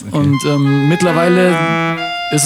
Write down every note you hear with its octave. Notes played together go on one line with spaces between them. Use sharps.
C6
G#4
B3
E3
F5